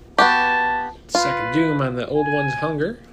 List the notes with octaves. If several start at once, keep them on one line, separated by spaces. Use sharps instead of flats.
B3 F#4 G4 A5
F4 B4
G#5